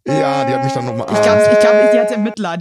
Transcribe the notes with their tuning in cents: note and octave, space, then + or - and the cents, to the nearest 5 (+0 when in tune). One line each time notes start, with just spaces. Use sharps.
C#4 -40
G#3 +20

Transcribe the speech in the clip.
Ja, die hat mich dann umarmt. Ich glaube, ich glaub, die hatte Mitleid.